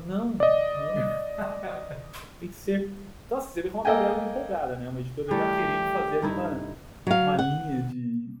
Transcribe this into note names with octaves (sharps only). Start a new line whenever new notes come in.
D5 D#5
A#3 A4 D#5 F5 G5 G#5
E3 G3 A3 G4
G2 D#4 E4
F#3 F5
F#5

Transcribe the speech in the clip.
Não, não. Tem que ser. Então, assim, você vê como a Gabriela é empolgada, né? Uma editora já querendo fazer ali uma, uma linha de.